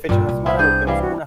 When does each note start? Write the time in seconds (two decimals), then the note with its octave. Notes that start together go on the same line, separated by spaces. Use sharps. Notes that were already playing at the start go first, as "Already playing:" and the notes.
0.09 A#1 G2 A#2 G3
0.29 C2
0.46 B3 C4 E4 E5
0.59 G2 G#4 G6
0.87 E3 G3 F5
1.02 F#4